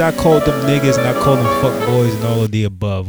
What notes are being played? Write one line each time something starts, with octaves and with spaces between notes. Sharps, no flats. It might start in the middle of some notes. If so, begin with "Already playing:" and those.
Already playing: B2 G3 C#4
C#5
E5
A2 E3 A3 C#4 D5
E5
C#5
D5
C#5
E2 C#3 E3 G3 C#4 D5
C#5
D5
C#5
D5
C#5
A4
E2 B2 A3 B4
B4
A4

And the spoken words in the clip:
I called them niggas and I call them fuck boys and all of the above.